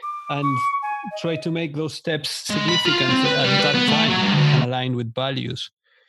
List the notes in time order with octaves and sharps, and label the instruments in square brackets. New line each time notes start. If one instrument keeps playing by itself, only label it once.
[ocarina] D6
C#6
G#5
D#5
[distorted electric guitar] G#3
B5
F4
C4
B4
G3
B4
B3
A3
F#3
G2
D2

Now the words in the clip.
and try to make those steps significant at that time and aligned with values,